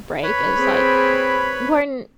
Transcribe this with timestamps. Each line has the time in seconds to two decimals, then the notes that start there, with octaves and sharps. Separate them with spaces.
0.23 B4 C#5 B5
0.58 C4 G#4